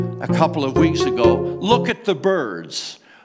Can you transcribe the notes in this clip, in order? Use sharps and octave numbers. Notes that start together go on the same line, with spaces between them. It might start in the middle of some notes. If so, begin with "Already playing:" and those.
Already playing: A#2 F3 F#4
A#2 F3
F2 C#3 F3 F4
F#4
F2 C#3 F3 F4
C#3 F3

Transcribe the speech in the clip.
a couple of weeks ago. Look at the birds.